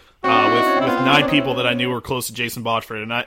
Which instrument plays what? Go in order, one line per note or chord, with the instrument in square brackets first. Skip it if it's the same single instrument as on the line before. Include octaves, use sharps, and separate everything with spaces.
[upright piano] C4 [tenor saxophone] F#4
[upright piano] D4
E4
D#4
C#4
C4
[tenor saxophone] E4
[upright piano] B3 [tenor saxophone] F4
[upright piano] C4
C#4
[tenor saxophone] D4
D#4
E4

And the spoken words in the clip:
uh, with with nine people that I knew were close to Jason Botchford, and I,